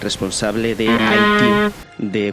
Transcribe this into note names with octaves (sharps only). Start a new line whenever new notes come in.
A#2
A2
G#3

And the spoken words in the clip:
responsable de IT de